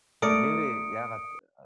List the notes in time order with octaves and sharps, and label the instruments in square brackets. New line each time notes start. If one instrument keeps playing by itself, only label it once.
[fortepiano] A3 [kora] A#4 D5 [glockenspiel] D#6 C#7 D7